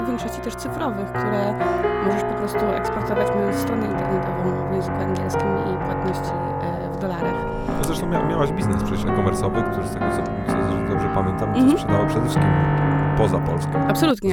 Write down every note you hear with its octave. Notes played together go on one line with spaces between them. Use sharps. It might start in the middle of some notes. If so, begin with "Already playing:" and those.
Already playing: B1 F4
B1
B2
B2
B1 F4
G#4
B1 G#4
B1 G#4
A4
B2
B4
F#2
F#1
F#1
F#1
D#3 A#4
F#1
F#1
F#1
A1 A#4
A1
A1 A4
G#2
A1 F#4
A1 F4
A1 F4
A1
D#3
D#3
G1 D#4
G1
F#2
G1
D#3 C#4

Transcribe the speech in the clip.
w większości też cyfrowych, które możesz po prostu eksportować mając stronę internetową w języku angielskim i płatności e, w dolarach. No zresztą mia miałaś biznes przecież e-commerce'owy, który z tego, co, co dobrze pamiętam, to mm -hmm. sprzedawał przede wszystkim poza Polskę. Absolutnie.